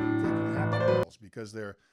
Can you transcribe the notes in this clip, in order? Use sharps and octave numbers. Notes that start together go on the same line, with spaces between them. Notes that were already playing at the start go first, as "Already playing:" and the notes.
Already playing: A2 F#3 D4
A1
A1
D5
C5
F#3 B4